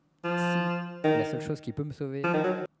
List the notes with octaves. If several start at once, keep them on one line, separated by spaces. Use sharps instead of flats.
F3
D#3
F3
D#3
F#3